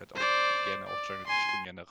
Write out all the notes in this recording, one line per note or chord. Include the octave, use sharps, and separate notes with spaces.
C5 D5
D5
G#5 C6